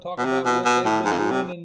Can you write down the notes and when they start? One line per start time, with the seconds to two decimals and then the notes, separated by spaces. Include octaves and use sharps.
0.18 B2
0.25 C3
0.45 B2
0.65 B2
0.85 A2
1.05 G#2
1.12 F2
1.18 G#2
1.31 C3